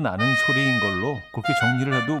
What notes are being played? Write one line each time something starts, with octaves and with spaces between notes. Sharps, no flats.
D#5
F5
F#5
D5